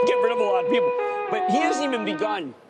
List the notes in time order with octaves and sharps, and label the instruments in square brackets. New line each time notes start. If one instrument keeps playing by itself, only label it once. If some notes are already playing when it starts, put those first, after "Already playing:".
Already playing: [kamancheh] B4
B4
G#4
F#4
D#4
D#4